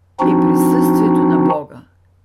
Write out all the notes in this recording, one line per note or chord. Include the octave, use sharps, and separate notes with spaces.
F3 C4 D4 D#4 F#4